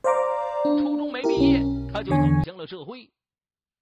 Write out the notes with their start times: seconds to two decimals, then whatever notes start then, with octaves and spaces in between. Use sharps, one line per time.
0.04 C5 D5 F5 A#5 D6
0.65 D4
1.24 E4 G4 A#4
1.37 B1 C#4
2.09 E2 D3 C#5 G#5